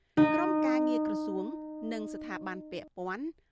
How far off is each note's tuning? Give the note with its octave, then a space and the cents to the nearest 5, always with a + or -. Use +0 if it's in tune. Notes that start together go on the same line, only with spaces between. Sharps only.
D#4 -20